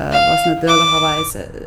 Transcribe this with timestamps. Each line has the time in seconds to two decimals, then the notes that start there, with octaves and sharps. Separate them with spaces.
0.12 F5
0.67 D6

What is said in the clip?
was natürlicherweise